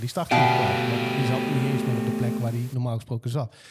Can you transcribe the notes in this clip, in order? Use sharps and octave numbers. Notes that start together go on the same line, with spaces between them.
B2 A3 B3 G4 F5 G5